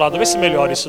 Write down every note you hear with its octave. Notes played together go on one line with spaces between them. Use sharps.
F3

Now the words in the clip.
lado, vê se melhora isso